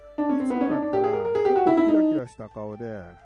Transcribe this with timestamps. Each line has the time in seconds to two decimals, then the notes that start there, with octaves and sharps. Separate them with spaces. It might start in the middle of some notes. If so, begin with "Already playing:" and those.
0.18 D4
0.29 C#4
0.40 C4
0.50 B3
0.61 C#4
0.67 D#4
0.71 D4
0.82 D4
0.93 G4
1.04 G#4
1.13 A#4
1.25 A#4
1.35 G#4
1.45 G4
1.56 F#4
1.67 E4
1.77 E4
1.88 D#4